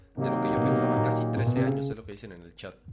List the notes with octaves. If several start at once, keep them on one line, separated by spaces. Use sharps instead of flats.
C3 D#3 F#3 A#3 D#4 G4
B2
C3
B2
A#2
A#2
B2
C3
C#3